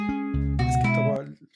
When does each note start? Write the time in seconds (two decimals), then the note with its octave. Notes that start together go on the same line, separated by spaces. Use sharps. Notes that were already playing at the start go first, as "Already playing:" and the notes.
Already playing: G#3 G#4
0.09 C#4
0.34 C#2
0.59 B2 F#4
0.84 G#3 E4